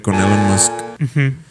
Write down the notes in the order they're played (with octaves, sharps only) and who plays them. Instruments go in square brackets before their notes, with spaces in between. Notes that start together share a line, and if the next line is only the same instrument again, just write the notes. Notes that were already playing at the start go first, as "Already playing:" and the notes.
[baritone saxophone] A#2 [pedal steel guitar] A4 G#5 A5